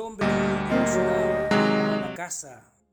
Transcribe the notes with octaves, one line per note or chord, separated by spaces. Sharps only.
D2 A#2 G3 D#5
A#2 A#3 C4 D#5
F#3
C3 D#3 F#3 G#3